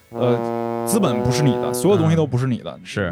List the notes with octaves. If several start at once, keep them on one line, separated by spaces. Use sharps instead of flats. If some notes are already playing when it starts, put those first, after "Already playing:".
A#2
B2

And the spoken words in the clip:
呃资本不是你的，所有东西都不是你的，是。